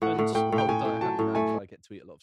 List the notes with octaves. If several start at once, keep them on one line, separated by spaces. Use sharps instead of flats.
A2 F#5
A2
A2 G5
A2
G5
A2 G#5
A2
F#3 A5
A2
A3 G#5